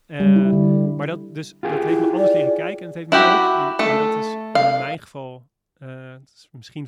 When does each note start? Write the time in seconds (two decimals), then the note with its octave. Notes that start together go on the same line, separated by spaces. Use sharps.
0.20 G3
0.36 E4
0.53 D3
1.63 F4 G4 G#4
1.89 E4
2.18 D5
3.12 E4 F#4 G4
3.79 A3 A4
4.55 F5